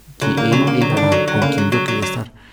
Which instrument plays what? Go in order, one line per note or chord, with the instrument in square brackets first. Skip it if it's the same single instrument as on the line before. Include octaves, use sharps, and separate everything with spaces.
[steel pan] C#3 [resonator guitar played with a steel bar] F#3
[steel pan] D3 [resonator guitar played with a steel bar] A#3
[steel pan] C#3 [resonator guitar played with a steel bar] F#3
[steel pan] C#3
[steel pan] D3 [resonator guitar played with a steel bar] A#3
[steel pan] D3 [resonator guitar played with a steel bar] F#3
[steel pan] D#3 [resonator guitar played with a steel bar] D4
[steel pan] D3
[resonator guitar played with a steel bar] F#3
F#3
[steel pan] D3
[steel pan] C#3 [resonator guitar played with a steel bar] A#3
[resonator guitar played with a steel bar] F#3
F#3
F#3
F#3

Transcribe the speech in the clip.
que él era con quien yo quería estar.